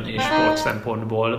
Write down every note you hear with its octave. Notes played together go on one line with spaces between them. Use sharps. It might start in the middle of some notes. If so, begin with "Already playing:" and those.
C4
D4
D#4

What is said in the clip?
nehéz sport szempontból